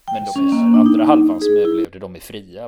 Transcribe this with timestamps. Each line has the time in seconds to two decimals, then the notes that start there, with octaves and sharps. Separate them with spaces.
0.08 G5
0.36 C#4
0.52 A#3
0.74 D4
0.86 D#4
1.41 G#4
1.65 E4